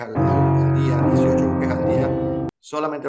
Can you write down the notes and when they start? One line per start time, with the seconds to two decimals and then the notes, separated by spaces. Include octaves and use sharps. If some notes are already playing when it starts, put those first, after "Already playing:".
0.15 F#2 C#3 E3
0.99 F2 C3 D#3
1.83 C#2 C3 E3